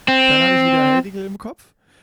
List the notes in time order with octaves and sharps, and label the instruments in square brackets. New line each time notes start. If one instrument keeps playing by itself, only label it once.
[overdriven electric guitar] C4